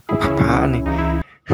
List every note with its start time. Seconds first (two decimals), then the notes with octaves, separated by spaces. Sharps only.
0.09 E4 G#4
0.24 C#2 C#3 E3 C#4 E4
0.86 C#2 C#3 E3 D#4
0.98 E4